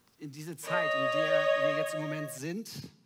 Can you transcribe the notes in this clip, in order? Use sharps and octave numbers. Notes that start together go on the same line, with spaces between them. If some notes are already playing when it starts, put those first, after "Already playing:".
C#5 D#5